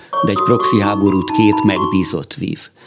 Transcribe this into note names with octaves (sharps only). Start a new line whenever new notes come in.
C#5 C#6
F#4 D#6
F#4 C#6
D#4 C#6
F#4 B5
D#4 A5
D#4 B5
F#4 C#6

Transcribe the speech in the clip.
de egy proxy háborút két megbízott vív